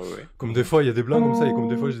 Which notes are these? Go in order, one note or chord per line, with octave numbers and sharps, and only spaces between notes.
A#3